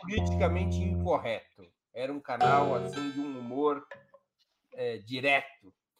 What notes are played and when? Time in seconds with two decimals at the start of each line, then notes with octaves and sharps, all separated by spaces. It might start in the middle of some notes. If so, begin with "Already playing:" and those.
0.17 F2
2.41 F#2 C3 A3 F#5
2.93 A4 G5